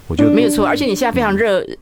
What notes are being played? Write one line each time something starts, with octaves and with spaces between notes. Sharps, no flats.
D4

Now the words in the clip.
我觉得没有错。而且你现在非常热，